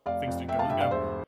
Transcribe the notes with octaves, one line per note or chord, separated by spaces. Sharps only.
F1 D5 F5
F2
A3 E5 G5
F5 A5
G2 E5 G5
D5 F5
E1 C5 E5